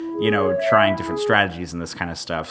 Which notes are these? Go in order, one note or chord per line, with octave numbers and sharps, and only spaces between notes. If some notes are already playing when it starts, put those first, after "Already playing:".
Already playing: E4
G#4
C#5
E5
E4
G#4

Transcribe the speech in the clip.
you know trying different strategies and this kind of stuff.